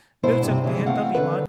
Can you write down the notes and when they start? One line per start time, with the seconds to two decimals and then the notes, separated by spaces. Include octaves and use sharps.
0.23 G#2 B2 E4 C5
0.43 G2 C3
0.64 C#3 E3 G#3
0.86 A3 C4 F5 F#5
1.14 D3 D#3 B4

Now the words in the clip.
مل سکتے ہیں، تب ایمان